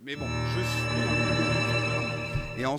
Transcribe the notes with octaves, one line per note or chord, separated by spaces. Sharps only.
D#2 A#2 D5 E6